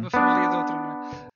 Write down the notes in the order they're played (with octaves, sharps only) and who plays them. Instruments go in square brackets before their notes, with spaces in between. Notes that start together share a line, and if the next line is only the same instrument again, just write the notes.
[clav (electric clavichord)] B3 D4